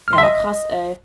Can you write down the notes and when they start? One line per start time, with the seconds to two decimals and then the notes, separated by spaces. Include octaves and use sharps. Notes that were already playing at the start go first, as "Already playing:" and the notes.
0.08 F6
0.13 C6
0.18 E5
0.23 D#5